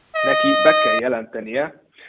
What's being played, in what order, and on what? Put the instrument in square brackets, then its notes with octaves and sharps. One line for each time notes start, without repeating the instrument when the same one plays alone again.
[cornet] D#5